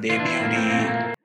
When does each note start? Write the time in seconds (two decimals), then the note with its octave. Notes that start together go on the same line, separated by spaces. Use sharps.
0.10 E3 F4
0.19 D4
0.25 E4
0.34 C4
0.40 A2 A#3
0.56 C4
0.70 A#2 A#3
0.79 A3
0.87 A#3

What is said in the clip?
debut di